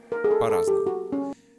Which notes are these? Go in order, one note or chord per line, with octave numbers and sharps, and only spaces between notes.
A#4
G#4
A4
A4
G4
F#4
C#4